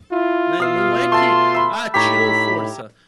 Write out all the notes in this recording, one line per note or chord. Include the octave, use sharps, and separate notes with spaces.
E4 F4
B2 F4 E5 F5 D#6
A3 A5 C6
E5 B5
A2 D#4 G4 C#5 A#5 B5 B6